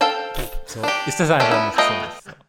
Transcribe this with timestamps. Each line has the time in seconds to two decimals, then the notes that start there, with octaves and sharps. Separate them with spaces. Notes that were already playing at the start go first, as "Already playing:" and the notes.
0.01 A4 C5 F5 G5 A5
0.83 D4 G4
1.40 A3 C#4 D4 G4
1.51 B3 E4
1.78 A3 B3 F4 D#5 G5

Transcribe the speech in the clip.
so ist das einfach nicht für mich so.